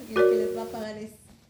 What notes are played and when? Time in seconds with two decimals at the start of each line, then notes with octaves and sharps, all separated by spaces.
0.16 F#4 A#4 C#5 D5